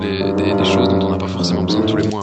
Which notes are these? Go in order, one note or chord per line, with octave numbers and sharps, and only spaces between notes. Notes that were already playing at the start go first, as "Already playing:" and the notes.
Already playing: F#2
G2
G#2
G2
F#2
G2
F#2
F2
F#2
G#2
A2
D#3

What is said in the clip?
des, des, choses dont on n'a pas forcément besoin tous les mois